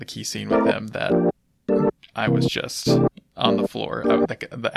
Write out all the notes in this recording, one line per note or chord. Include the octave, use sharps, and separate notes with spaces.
A3 C4 E4 A#4 D5
F3 A#3 D4 G4
G3 A#3 D4 A4
C3 E3 A#3
C3 E3 A3 D4 G4
G3 A#3 D4
A#3 D4 G4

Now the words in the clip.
the key scene with them that I was just on the floor. I, the, the